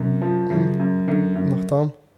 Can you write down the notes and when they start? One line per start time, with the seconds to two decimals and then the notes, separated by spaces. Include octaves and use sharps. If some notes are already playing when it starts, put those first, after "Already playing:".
Already playing: F#2 C3
0.22 F3
0.50 F#2 C#3
0.80 F#2
1.08 F#2 D3
1.35 F#2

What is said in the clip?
Hm. No, tam.